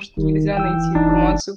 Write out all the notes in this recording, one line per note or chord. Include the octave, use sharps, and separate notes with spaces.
F1 D#3
E3 G5 E6
F#1 D4 D#4